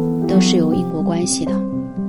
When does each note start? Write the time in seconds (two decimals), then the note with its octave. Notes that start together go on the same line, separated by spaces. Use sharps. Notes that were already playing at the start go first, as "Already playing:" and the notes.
0.28 F#3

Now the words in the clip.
都是有因果关系的，